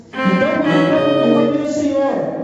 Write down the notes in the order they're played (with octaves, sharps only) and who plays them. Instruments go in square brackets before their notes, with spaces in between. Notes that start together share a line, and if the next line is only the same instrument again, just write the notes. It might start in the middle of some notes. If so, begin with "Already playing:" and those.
[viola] A3 C4
[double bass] E3 F#3 [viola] C#4 E5
[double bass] C#3 [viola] D#5
[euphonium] A#3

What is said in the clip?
Então, quando eu entrego o meu caminho ao Senhor,